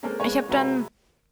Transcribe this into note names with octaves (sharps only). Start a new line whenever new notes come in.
G#3 A#3 C4 C#4 A4 A#4
G#3 C#4 B4 C#5
C3 G#3 F#4 B4 E5 A#5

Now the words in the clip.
ich habe dann